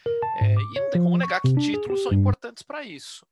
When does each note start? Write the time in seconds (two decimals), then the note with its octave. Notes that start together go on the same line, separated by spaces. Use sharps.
0.06 A#4
0.22 A5
0.41 G#2
0.57 D6
0.76 C#5
0.95 F3
1.23 C#6
1.44 C3
1.57 D4
1.74 G#4
1.90 G4
2.11 G2